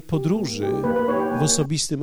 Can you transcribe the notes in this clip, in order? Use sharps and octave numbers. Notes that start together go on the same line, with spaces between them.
G4
A#3
D#4 G4
A#3 B4
B4
D#4 G4 C#5
G5
A#3 G#5